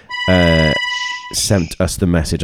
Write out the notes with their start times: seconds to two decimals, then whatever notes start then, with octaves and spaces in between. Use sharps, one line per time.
0.10 B5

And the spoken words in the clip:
uh, sent us the message.